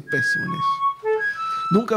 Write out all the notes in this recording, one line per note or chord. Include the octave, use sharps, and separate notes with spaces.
G#6
C#6
A4
G#6
E6